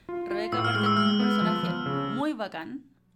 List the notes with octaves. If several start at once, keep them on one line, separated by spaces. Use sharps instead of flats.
F4
F4
A2 E6
F6
G#3 F6
E6
G#3 F6
B3
F3
F3
C#3